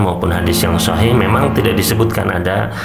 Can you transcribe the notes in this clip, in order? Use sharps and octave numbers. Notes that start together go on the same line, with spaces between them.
E2 A2